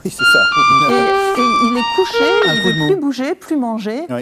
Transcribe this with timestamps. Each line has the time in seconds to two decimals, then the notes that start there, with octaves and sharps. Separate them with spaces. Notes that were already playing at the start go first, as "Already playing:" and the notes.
0.21 F6
0.54 D6
0.92 G4
1.37 D6
1.77 A#5
2.13 A#4
2.44 A#6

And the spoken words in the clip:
Oui, c'est ça. Et, il est couché, il ne veut plus bouger, plus manger.